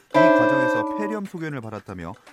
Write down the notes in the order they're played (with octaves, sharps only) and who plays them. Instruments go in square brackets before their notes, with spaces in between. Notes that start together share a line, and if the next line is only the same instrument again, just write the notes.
[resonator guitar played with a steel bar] D4 E5 [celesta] D#4 C#5 B5 [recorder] C5